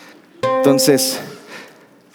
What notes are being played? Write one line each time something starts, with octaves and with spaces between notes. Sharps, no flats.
C4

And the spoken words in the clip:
Entonces,